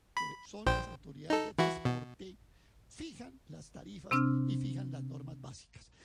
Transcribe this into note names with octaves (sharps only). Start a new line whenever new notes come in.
B5
A#1 C5 G5
D#4 A4
E3 E4 F#4
B2
C3 C4 D4 E6 F6